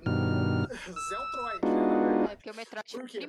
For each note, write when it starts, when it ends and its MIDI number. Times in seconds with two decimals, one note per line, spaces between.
0.06 0.65 43
0.06 0.65 47
0.06 0.65 51
0.06 0.65 89
0.96 1.57 88
1.63 2.26 56
1.63 2.26 59
1.63 2.26 62
1.63 2.26 63
1.63 2.26 65
1.63 2.26 66